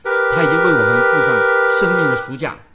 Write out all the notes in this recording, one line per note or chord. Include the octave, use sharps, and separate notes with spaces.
G4 A#4 B4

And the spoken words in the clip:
他已经为我们付上生命的赎价，